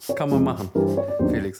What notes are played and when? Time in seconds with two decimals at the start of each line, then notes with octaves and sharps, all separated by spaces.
0.09 C#5
0.31 F2 C#3 F3 G#3
0.75 G2 E3 G3 A#4
0.86 C5
0.97 C#5
1.08 D5
1.19 D#2 D#3 F#3 B3 D4 C5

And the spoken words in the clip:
Kann man machen, Felix.